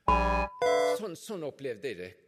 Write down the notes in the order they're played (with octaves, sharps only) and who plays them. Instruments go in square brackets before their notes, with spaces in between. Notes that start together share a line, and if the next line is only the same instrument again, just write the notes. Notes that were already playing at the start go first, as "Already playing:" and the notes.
[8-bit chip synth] A#1 [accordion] G3 G#5 [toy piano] B5
[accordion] D3 [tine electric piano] B4 [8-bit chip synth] E5 F5